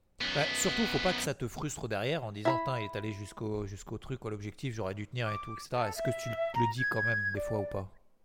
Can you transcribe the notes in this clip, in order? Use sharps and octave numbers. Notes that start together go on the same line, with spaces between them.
F#2 B3
E4 A#5 B5
D6
A4
E5
A#5
G#6
D5